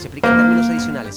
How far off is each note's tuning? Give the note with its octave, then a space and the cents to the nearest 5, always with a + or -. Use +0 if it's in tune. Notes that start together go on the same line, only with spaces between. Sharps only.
A#3 +0 C5 -45